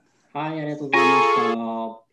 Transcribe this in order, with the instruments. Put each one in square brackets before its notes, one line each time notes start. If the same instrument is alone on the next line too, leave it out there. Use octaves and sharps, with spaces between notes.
[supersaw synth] F4 G#4 A4 [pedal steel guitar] G#5 A#5 [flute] C#6